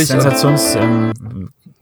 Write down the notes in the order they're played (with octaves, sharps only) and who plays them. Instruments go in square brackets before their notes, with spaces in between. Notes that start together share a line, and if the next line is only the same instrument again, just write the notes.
[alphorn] A2 [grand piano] D4
[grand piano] C4
E4
D4
E4